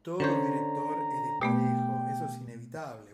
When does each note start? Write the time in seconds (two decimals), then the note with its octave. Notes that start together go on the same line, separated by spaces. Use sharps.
0.20 D3 C#4 C5 C#5 A#5 G6
1.41 B2 A3 B3 G4 G5